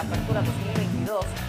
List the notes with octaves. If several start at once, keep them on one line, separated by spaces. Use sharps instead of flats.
D2 G2
A#1 G2 A#2 C#3
F#1
G1 A#2 F3
A#1 E2 G2 B2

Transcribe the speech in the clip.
apertura 2022,